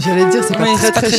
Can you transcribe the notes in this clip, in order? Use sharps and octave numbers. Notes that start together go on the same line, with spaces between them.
A5
F#4
A4
E5
B5
F4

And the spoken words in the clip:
J'allais dire, c'est pas très, très, cher.